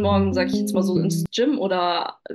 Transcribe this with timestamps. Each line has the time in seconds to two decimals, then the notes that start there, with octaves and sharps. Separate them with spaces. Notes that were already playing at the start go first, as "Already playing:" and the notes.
Already playing: F#2
0.11 G3
0.32 C4
0.53 G#3
0.75 G3
0.96 E3